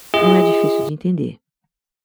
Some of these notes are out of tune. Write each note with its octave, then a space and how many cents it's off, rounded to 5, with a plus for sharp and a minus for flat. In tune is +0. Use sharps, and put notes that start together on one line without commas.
F4 -40 G#4 -30 D#5 +30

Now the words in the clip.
Não é difícil de entender.